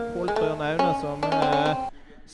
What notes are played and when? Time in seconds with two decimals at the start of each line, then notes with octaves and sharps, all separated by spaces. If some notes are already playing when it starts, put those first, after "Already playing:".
Already playing: A#3
0.28 G#3
0.36 A3
0.79 C#4
1.23 D4
1.32 C#4
1.42 C4
1.52 C#4
1.66 C4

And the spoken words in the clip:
Pål Trøan Aune som eh,